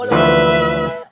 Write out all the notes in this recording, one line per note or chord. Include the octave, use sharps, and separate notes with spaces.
D2 E3 F3 B4 E5